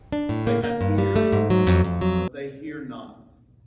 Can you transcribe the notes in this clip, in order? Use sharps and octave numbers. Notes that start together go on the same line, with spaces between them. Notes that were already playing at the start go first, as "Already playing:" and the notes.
D4
A2
A#3
A#3
G2
G3
A3
G#2
F#3
F2
F2
F#3